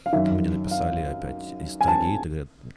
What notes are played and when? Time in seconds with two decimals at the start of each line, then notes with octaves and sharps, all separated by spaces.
0.06 F5
0.13 F#2 D#3 E5
0.71 F5
1.81 G#5
1.88 A5